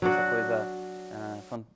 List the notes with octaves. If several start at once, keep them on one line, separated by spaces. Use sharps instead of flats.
F#3 D4 F#4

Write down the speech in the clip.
com essa coisa uh, fan